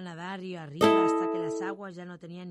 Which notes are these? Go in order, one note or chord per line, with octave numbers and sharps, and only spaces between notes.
E4 A4 D#5